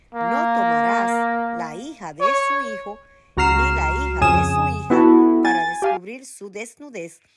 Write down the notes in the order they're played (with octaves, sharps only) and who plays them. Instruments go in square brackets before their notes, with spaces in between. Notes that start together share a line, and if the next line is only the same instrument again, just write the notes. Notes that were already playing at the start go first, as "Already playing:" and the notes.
[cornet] A#3
C#5
[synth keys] C#2 F#4 A#5 F6 C7 E7
F2 C#3 G#5 D#6 E7
B3 E4 F#4 A4
G#5 A6
G4 F5 G#5